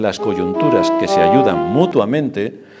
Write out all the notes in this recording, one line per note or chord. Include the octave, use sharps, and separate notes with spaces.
G#4
E4
G3
F4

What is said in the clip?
las coyunturas que se ayudan mutuamente,